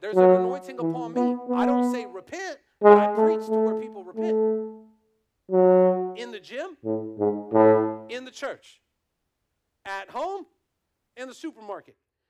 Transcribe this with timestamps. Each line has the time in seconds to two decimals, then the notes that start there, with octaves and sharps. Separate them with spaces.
0.14 F#3
0.81 E3
1.15 B3
1.48 B3
2.83 G#3
3.17 A3
3.49 A3
4.17 A3
5.52 F#3
6.85 A2
7.19 G#2
7.53 A2